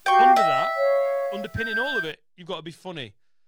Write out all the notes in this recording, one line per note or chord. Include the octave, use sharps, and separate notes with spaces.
F#4 G4 F5 G5 C#6
D#5 E5
C#5 F5
G6